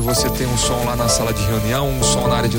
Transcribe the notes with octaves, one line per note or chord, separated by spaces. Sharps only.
E5
C3 E3 A3 A4 D5
A4 D5
D5
C5 E5
C2 C3 G3 A4 D5
A4 D5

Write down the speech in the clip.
você tem um som lá na sala de reunião, um som na área de